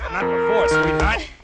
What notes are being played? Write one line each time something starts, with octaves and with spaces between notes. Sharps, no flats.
F2 A#4
D#3 F6